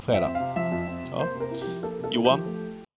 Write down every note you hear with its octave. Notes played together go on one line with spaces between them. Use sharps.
F2
E5
C4
F5
C3
F3 E5
F2
C4
C3
A#3 C5
C3
A#4
E4
G4
F3
A#3 A4
C3
A4
E4
G4
F3
A3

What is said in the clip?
fredag. Ja. Johan?